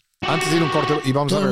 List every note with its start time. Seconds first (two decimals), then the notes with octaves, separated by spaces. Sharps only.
0.23 F#4 G4